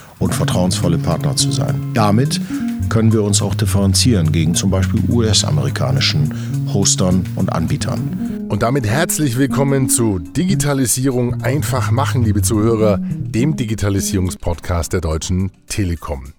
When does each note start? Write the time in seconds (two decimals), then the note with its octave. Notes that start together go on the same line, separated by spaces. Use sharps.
0.21 A#2
0.35 C#3
0.51 A#2
0.65 G#2
0.81 C#3
1.40 C#3
2.01 D#3
2.31 F#3
2.50 C#4
2.60 A#3
2.79 F#2
2.91 G#2
3.50 G#2
3.66 F#2
4.40 A#2
4.70 F#2
5.30 G#2
5.90 G#2
6.20 A#2
6.50 C#3
7.11 A#2
7.70 A#2
7.80 G#2
7.90 A#2
8.00 C#3
8.11 F#3
8.20 A#3
8.30 G#3
8.90 G#3
9.50 A#3
9.80 C#4
10.40 F#3
10.49 C#3
11.30 A#2
11.59 G#2
11.68 A#2
11.77 G#2
12.19 F#2
12.50 G#2
12.59 A#3
12.70 G#3
12.80 F#3
13.10 D#3
13.20 A#2
13.39 F#3
13.50 G#3
13.99 G#3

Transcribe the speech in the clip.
und vertrauensvolle Partner zu sein. Damit können wir uns auch differenzieren gegen zum Beispiel US-amerikanischen Hostern und Anbietern. Und damit herzlich willkommen zu Digitalisierung einfach machen, liebe Zuhörer, dem Digitalisierungspodcast der Deutschen Telekom.